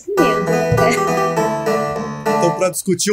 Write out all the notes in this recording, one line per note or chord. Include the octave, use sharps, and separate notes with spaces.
E2 G4 B4
E3
B3
E2 G4 B4
G4
E3 B3
G4
D2 E4 A4
D3 A3 D4
D2
D3 A3 D4